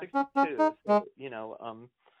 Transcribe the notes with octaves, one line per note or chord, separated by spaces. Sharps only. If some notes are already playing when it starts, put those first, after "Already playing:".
C#4
C#4
D#4
G#3